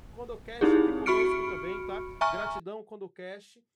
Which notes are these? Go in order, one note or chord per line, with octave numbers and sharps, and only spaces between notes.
C4 D#4 E4 G4 G#4
F#4 B5 C#6 F6 C#7 D7
E5 G#5 A#5 C#6 F6